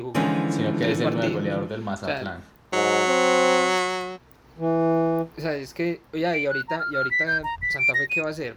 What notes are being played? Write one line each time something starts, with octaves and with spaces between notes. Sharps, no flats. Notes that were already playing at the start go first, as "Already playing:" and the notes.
D3 E3 F3 G#3 C#4 D#4
G#2 F#3
C4
E3
D7
F#6
A#5
F6
F6
B6
G6
A#5
B6
D7
A#6
D#7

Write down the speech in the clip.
jugó. sino que es el partidos. goleador del Mazatlán. O sea, es que, oye, y ahorita, y ahorita Santa Fe, ¿qué va a hacer?